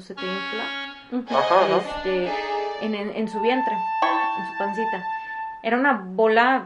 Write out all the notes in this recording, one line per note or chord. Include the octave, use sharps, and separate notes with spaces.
C#4 C#5 C#6 F6
C5 D#5 F#5 G#5 G#6
D4
D#4 G#4 A4 D5 E5
D5
A5
E4 G5 C#6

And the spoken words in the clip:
se te infla, este, en, en, en su vientre, en su pancita. Era una bola